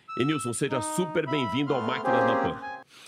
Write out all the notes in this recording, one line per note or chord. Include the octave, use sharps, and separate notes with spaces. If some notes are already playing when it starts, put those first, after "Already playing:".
E6
D#4
E5 B5
A3 B3 C6 F6
A#3 C4 C#4 G4 G#4 C5
G#5